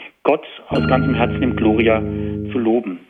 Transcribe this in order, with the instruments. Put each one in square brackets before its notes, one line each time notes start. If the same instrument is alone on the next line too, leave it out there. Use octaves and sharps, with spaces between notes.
[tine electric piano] D#2 F6 [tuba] G#2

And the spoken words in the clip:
Gott aus ganzem Herzen im Gloria zu loben.